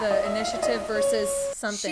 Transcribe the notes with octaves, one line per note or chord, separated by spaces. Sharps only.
D#5
E5
F5
E5
D#5
C#5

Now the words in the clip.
The initiative versus something.